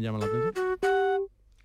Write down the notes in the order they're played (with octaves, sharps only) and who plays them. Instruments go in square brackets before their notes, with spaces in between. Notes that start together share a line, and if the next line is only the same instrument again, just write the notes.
[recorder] A4
F#4
[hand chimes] G4 [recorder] F#5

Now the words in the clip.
llama la atención.